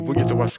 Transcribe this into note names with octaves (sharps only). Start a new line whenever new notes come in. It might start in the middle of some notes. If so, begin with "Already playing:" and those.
Already playing: E3
A#1